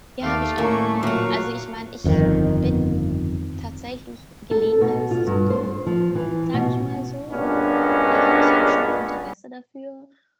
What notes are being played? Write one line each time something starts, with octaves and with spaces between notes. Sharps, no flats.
D#2 A3 D5 F5
A2 A#3 C#4 C#6
A#2 F#3 F5 F#5 C#6
G1 F2 C3 D#3
A4
B2
F4
G2
C5
F3
E3
B2
G2 A#2 G#3 B3 C#4 D4